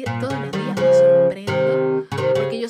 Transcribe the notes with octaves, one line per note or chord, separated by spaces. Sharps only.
A#2
C#3
D#3 G3
C#3 F3
C3 D#3
C#3
C3 D#3
C#3